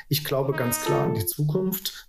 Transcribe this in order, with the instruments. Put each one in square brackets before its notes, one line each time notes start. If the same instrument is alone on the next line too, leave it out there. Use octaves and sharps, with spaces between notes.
[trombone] D#4
[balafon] F4 [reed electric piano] A4